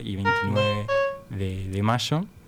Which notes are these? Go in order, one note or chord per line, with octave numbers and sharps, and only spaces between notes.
A#4
C5
C#5